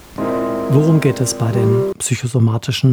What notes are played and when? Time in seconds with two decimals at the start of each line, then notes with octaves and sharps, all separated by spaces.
0.18 A#2 G#3 C4 E4 A#4
1.52 G3